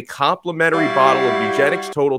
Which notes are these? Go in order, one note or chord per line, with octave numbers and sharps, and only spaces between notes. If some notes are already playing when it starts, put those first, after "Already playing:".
G3 E4 F#4 F5